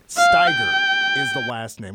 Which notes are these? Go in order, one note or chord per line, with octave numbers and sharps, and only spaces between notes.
F5
G5